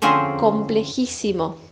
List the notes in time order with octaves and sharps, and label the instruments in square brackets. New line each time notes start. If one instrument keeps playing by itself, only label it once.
[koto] D3 F3 C4 C#4 G#4